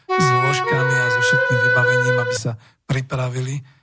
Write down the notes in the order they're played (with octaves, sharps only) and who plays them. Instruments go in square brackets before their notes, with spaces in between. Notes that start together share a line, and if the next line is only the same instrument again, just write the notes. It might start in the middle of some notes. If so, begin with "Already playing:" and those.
[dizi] F#4
A#4
B4
C5
B4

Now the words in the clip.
s lôžkami a so všetkým vybavením, aby sa pripravili